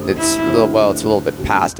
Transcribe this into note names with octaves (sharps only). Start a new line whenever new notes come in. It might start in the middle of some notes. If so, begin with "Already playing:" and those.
Already playing: F#2 D3 A3 C4 G4
E4
F#2 D3 A3 C4 G4
F#2 D3 A3 C4 G4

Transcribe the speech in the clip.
It's a little, well, it's a little bit past